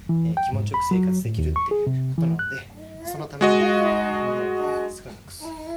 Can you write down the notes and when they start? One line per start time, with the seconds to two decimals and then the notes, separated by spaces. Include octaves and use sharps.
0.09 E3
0.37 G5
0.53 G#2
0.74 B5
0.91 F#3
1.25 A2
1.39 D#2
1.56 C#6
1.71 G#4
1.87 C3
2.18 E3
2.39 F#6
3.41 G#3 F#4 D#5